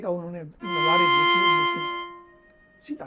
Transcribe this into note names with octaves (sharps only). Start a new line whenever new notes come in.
F4 C6